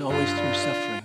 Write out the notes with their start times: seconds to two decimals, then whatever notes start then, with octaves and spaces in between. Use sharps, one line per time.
0.10 G2 F4
0.37 D4
0.63 D4